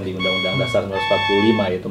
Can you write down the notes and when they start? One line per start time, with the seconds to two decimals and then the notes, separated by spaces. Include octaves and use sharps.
0.20 C#6
0.93 A5 C#6